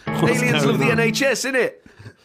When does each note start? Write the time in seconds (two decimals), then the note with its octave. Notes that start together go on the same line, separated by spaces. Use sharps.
0.07 D#3 A3 E4 G#4 A4 C#5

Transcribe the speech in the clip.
What's aliens going love the on? NHS, it?